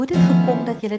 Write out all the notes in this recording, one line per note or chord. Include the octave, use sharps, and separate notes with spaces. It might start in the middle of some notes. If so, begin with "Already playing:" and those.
D#3 F3 A3 B3 C#4 E4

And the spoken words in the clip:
het dit gekom dat julle